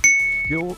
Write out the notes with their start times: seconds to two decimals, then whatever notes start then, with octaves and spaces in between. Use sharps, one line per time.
0.04 C#7